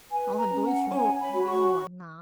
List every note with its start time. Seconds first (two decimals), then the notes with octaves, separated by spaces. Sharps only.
0.10 B4 G#5
0.38 A#5
0.51 C#4
0.65 F#5
0.92 C#5 G#5
1.20 B5
1.33 F#4
1.47 C#6